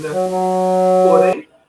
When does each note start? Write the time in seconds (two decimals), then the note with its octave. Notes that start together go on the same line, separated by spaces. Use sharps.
0.12 F#3
0.29 F#3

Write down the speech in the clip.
né? Porém,